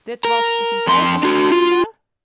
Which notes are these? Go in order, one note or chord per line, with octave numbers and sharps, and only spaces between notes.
A#4
F2 C6
D4 F#4
F4